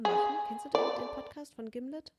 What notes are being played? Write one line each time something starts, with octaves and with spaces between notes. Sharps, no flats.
G#4
D5